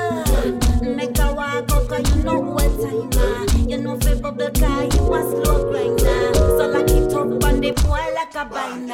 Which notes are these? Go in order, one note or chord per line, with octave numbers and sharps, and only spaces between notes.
B3
A#3
B3
D#3 B3
A#3
D#3
A#3
G#3
G#3
A#2
A#2
G#3 B3
B3 D#4
G#3
C#4 F4
B2
B2
G#3
G#3
B2 A#3 C#4
B2
G#3
G#3
B2 B3 D#4
C#4 F4
B2 C#4 F4
F4 G#4
G#3 F#4 A#4
G#3 A#4 C#5
A#2 A#4 C#5
G#4 B4
A#2 F#4 A#4
F4 G#4
B2 F#4 A#4
A#4 C#5
F#3 B4 D#5
F#4 A#4
A#3
D#4 F#4
B2 D#4 F#4
D#4 F#4
C#3 F4 G#4
A#3
F#3 B3
A#3 C#4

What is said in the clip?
Make her walk out 'cause you know what timer. Uh. You know fi bubble car you a slow grinder. So lock it up on the boy like a binder.